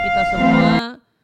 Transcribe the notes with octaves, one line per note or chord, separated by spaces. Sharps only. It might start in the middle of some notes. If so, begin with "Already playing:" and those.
Already playing: F5
E3 A3 C4